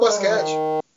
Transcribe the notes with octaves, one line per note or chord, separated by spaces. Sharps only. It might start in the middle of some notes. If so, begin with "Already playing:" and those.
G#3
G3
F3
D#3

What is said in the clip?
basquete.